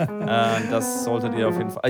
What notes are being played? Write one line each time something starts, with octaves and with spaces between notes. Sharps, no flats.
G#3
G#3
G#3
A3
A#3
C4
B3
C4
B3
A#3
G#3
F3
F#3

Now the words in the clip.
äh, das solltet ihr auf jeden Fall.